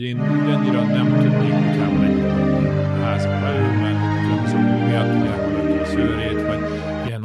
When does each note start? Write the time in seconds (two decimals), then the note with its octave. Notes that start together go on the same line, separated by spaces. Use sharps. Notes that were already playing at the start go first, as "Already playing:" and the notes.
0.11 D3 G#3 D4 D#5
0.53 D#5
0.95 C3 D#3 G#3 D4 D#5
1.37 F5
1.80 D#2 D3 G3 C4 D#5
2.21 D5
2.63 G2 D3 G3 D5
3.05 F5
3.47 G#2 D#3 G#3 D#4 G#5
3.89 A#5
4.31 A#2 G3 A#3 D4 G5
4.74 F5
5.15 D#2 D#3 G3 D4 D#5
5.58 D#5
5.99 D#2 D#3 G#3 D#5
6.42 D#5